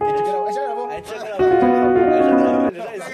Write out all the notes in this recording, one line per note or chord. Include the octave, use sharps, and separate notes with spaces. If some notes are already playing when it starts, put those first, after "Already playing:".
G#4
F#4
F4
B3
F#4
F4
D#4
C#4
B3
C#4